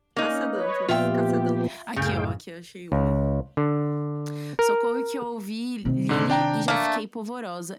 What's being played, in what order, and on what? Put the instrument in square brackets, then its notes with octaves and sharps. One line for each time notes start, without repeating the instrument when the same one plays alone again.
[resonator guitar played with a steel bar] A#3 D#4 [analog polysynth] C#4
[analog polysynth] B4 C#5 D#5
[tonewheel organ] A#2 F3 B3 [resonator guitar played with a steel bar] F4 E5 G5
[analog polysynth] G4
[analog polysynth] C2 F#2 A2 [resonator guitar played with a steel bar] C#3 [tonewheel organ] G#4 G5
[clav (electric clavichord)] C#2
D3
A#4
[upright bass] C3 D#3
[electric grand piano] G#2 D3
D4 G5 A#5
[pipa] A3 A#3 [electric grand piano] D4